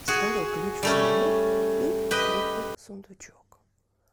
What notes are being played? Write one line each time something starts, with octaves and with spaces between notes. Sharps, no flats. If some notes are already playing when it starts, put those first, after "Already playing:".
F#4 G#4
G3 A3 C#4
G4 B4 D#5